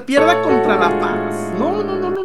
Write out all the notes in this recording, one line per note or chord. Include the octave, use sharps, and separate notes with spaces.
A2 A4 C#5
F#4 A4
G#3 D4
F4 G#4
A2
G#3 D4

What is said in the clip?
pierda contra La Paz. No, no, no, no,